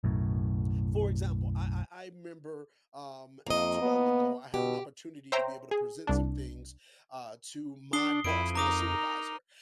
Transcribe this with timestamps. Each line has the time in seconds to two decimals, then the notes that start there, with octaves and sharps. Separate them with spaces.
0.04 B1 F#2 A2
3.47 F2 A#3 D#5
3.81 B3
4.54 B2 G4
5.32 C5 C#5 E5 G5 A#5
5.71 G#4
6.07 C2 D4
7.93 D4 D#6 C7 G7
8.24 F2 E4 D7 D#7
8.55 D#4 A#4 A#5 D6 D#6